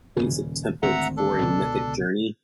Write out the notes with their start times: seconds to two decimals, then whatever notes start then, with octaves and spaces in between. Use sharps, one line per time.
0.17 D#1 A#1 C#3
0.83 G#1 D2 C4 E5 F#5 A#5
1.17 D4 A4
1.41 C#2 B2 D3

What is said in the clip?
basic template for a mythic journey.